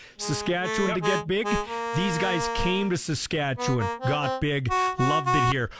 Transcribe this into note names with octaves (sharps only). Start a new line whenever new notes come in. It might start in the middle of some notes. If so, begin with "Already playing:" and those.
G#3
A3
G#3
G#3
A#3
B3
A#3
C4
C4
F#4
F#4
F#4